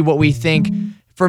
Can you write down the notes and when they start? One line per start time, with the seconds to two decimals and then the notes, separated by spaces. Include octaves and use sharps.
0.20 A#2
0.55 F3 G#3